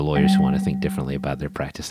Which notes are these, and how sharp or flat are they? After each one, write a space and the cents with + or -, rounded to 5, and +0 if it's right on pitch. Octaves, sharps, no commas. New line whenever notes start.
G3 -30